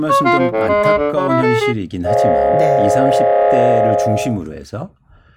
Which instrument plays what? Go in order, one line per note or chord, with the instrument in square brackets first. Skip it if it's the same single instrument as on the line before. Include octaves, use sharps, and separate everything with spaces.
[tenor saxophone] C#5
F4
F3
A2
G#3
G#3
D3
F#3
E4
A4
G#4
[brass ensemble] G#4 C5 C#5 D#5 F5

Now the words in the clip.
말씀 좀 안타까운 현실이긴 하지만 네. 20, 30대를 중심으로 해서